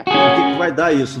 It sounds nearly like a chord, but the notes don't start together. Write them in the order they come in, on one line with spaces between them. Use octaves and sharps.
F#4 G#4 C#4